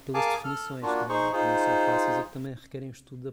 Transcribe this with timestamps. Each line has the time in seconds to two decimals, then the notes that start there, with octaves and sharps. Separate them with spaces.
0.14 G#4 A#4 F5 G#5 A5 D6
0.44 A4 F6
0.82 A#3 D4 F4 F#4
1.09 D#4 G#4 C5 C#6
1.33 D#4 F4 G#4 C5